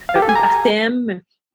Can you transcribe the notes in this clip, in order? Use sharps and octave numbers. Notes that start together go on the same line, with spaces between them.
F5
G4
A4
G#5
A#5